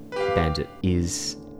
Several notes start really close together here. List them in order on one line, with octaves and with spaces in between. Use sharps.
B4 G4 F5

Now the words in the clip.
bandit is